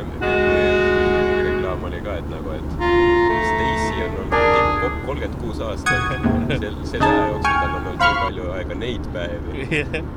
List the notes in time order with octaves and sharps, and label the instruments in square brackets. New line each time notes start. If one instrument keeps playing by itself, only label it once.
[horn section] G#3 F#4
[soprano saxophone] F4 [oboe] A#5
[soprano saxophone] A3
[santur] D4 D5 G#5 [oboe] G#4 [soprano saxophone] A#4
[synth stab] F#5 C#6 D#6 G#6 D#7
D#2 G#2 C3
C#3 D#4 G#4 A5
G5 G#5 C#6 F6
C5 F5 B5 C#6 F6